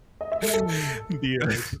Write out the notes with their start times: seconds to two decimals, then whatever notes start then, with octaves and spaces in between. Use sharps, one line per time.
0.21 D#5
0.32 E5
0.43 A4
0.54 A4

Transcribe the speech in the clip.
Dios.